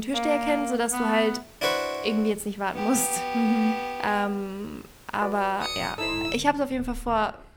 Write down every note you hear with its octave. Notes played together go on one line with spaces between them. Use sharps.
A#3
B3
D4 E4 F#4 B4 C5 C#6
B3 G4
F#4 B4 D5
D#6 C#7
D#4 E4 A4 C5 E6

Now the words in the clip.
Türsteher kennen, sodass du halt irgendwie jetzt nicht warten musst. Mhm. Ähm, aber ja, ich habe es auf jeden Fall vor,